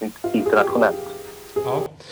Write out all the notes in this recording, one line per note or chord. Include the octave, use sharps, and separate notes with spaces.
F4
G#4
G4
G#4
G#4
G4